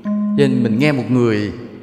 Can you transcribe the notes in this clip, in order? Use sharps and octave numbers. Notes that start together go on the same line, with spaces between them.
G#3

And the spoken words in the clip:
cho nên mình nghe một người